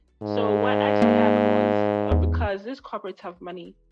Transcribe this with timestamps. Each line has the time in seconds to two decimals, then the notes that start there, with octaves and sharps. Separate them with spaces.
0.23 G#2
1.02 A#3
2.11 E2